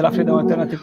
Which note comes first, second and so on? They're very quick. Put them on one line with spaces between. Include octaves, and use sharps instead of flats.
A#3 A3 F#3 F#4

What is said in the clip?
la Freedom Alternative